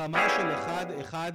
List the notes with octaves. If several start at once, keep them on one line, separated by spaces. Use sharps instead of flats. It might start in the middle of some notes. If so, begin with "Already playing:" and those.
G3 B3 C#4 E4 G#4 F5